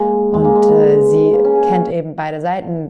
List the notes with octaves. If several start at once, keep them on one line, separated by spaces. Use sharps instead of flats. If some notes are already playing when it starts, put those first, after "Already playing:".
Already playing: G#3 A#3
G#3
A#3
G#3
B3
A#3
C#4
G#4
F#4